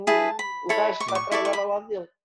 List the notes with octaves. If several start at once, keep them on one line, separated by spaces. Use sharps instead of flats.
E4 G#4 B4 A5
B5
E4 A4 C#5 B5
C#6
D6
C#6
E4 A4 D5 C#6
C#6
B5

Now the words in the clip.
o, o gajo que está a trabalhar ao lado dele.